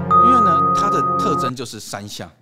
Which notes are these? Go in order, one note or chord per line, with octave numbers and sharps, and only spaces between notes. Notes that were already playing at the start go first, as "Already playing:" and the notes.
Already playing: F#2 C#3 F3
D#6